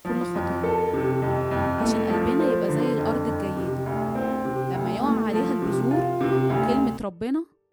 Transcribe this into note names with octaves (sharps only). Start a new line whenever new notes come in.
F3
F2
A4
C3
F2
F2
A3
F3
C5
D3
F2
F2
C3
D2
C4
C3
D2
A3
F3
C3
F4
C3
D2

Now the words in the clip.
كل خطية عشان قلبنا يبقى زي الأرض الجيدة. لما يقع عليها البذور وكلمة ربنا